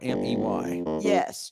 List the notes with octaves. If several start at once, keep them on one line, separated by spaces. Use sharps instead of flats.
G1
F2
D#2
F#2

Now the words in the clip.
M E Y? Yes,